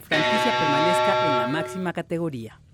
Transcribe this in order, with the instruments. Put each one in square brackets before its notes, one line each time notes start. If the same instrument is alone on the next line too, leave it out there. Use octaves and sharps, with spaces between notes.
[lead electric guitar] F#4 D#5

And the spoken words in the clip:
franquicia permanezca en la máxima categoría.